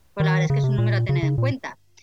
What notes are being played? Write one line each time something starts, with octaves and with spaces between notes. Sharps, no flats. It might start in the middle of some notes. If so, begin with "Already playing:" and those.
D#3
C#3
C3
A#2
C#3
C#3
A#2